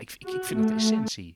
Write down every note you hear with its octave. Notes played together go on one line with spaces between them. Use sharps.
F#4
A3